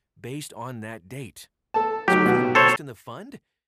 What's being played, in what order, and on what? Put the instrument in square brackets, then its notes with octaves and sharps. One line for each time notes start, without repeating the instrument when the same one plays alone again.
[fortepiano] A4 A5
[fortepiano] F#3 D#4 [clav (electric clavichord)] G4
[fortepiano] B2 F#4
[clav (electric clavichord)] A4 C5 C#5